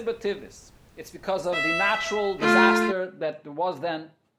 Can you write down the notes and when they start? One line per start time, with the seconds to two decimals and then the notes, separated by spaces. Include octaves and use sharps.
1.53 E5
2.39 A3 F4